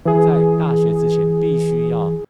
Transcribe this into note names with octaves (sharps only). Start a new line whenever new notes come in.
E3 G#4